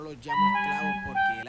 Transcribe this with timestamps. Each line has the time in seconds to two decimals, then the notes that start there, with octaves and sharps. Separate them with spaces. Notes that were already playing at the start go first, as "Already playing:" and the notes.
0.28 A#5
0.34 G3 B5
0.54 G#5
1.15 G5